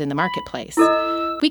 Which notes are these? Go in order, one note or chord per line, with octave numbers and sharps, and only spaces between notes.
B5
E4 A4 D#5 E6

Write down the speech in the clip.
in the marketplace. We